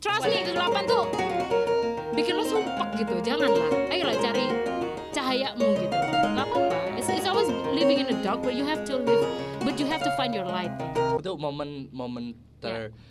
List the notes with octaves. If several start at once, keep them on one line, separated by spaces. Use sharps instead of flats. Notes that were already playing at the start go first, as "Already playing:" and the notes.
C3
F#3 G#4
F#4
F#3 G#4
G#2 G#4
A#4
F#3 C5
G#2 A#4
F#3 G#4
G#4
F#3 F#4
F4
F2
F#4
F#3 A#4
F2 A#4
A#3
D#3
A#3
D#4
C4 C5
F#5
D#2
F5
G#3
G#3
A#3
A#3
C#4 C5
A#4
A#3 C5
C#4 F#4
C#4
F3 G#4
C5
G#3 A#4
D#3 C5
A#3 F#4
F2 F4
D#3 F#4
D#4 G#4
F2 G#4
G#3
G#3
G#3 C#5
C#3 D#5
C#3 F5
F#5
D#4
F5
G#3 D#5
A#2 G#4
C#4 F4
C#4 F#4
G#2
G#2
F#4
G#2 G#4
F3 A#4
F2 C5
D#3
C4 C#5
C4 G#4
G#3 G#4
F2
G#3 G#4
F2
G#3
C#4
C#3 A#4
F2 G#4
C#3
G#3
F#4
C#3 G#4
D#5
C#3
F#5
C#3 F5
C#3
C#3
G#3
C3
D#3
C3 A#4